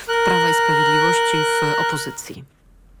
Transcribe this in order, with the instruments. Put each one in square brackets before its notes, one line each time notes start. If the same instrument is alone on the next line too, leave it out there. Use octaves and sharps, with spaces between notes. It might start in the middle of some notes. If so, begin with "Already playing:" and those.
[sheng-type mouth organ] A#4 F#6